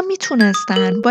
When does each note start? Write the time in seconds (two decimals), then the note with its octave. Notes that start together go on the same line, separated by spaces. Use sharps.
0.24 A#6
0.41 G#6
0.54 D#6
0.76 A#4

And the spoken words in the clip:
می‌تونستن با